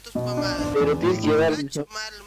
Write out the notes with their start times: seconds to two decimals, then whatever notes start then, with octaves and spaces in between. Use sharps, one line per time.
0.15 B2
0.37 D4
0.59 D4
0.80 E2
1.02 A2
1.23 A2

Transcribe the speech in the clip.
tus mamadas. Pero tienes que llevar... Mal,